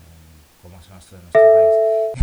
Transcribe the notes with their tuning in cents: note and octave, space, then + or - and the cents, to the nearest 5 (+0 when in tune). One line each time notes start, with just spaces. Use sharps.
A4 +0 E5 +5